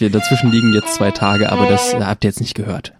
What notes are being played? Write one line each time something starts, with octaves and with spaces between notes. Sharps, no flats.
F5
F6
E4
F6
B3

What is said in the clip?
Wir dazwischen liegen jetzt zwei Tage, aber das äh, habt ihr jetzt nicht gehört.